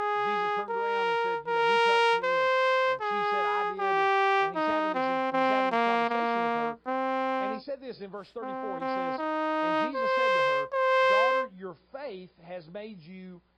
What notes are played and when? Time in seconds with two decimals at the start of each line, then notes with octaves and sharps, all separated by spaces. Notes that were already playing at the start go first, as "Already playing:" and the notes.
Already playing: G#4
0.69 A#4
1.47 A#4
2.24 C5
3.01 G#4
3.79 G4
4.56 D#4
4.95 C4
5.33 C4
5.72 A#3
6.10 A#3
6.87 C4
8.42 C4
8.81 C4
9.18 D#4
9.95 C5
10.73 C5